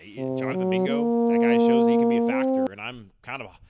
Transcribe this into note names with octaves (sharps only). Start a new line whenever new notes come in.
C3
F#3
A#3
C4